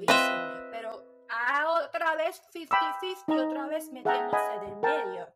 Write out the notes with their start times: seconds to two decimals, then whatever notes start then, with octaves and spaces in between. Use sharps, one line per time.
0.08 C4 F4 B4 D#5 E5
2.71 G5 B5 D6 E6
3.28 D#4 D#5 A#5
4.05 G#4 E5 F#5 G5 A5 A#5
4.33 D#5 F#5 G#5 B5
4.83 A#4 G5 A5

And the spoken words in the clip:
hice. Pero otra vez 50-50, otra vez metiéndose del medio,